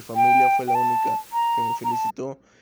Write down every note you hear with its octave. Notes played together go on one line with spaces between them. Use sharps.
G5
G5
A5
A#5
A#5
A5